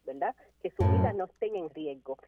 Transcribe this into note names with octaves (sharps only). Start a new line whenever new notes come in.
F#2 A2 F3 A3